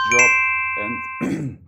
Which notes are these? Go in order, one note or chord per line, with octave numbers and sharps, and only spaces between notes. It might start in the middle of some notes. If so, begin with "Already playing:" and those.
Already playing: C6 G6
D7
C7 E7